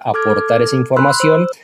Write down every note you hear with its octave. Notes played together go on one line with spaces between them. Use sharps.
A4 D6 F6 G#6
B5 C6 E6 F#6
C5 E6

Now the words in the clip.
aportar esa información.